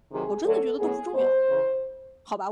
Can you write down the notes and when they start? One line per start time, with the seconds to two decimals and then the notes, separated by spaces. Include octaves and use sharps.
0.11 C3 D#3 F#3 G#4
0.45 D3 F#3 A3 A4
0.79 A2 F#3 B3 G#4
1.13 B2 G3 B3 C5
1.47 C#3 E3